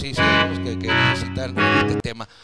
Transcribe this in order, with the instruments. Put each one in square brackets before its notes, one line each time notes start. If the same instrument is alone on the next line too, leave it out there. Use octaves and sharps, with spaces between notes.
[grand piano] F#2 [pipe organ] E3 G#3 E4
[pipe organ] B2 F#3 E4
[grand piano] G#2 [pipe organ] E3 C#4 F#4 C#5
[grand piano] C#3